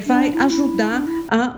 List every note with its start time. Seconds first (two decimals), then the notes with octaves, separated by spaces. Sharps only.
0.06 D4
0.34 E4
0.43 F4
0.50 E4
0.91 D4
1.07 E4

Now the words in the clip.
vai ajudar a,